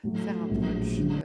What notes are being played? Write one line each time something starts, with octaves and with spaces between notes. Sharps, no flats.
A2 F#3 A3
A#1 A2 F#3
D3 F#3